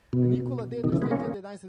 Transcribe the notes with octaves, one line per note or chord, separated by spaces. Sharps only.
B2
B2 D#3
C#3 E3
G#3 B3
A#3 C#4